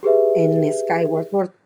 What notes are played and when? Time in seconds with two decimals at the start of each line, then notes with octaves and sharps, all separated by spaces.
0.03 G4 G#4 B4 E5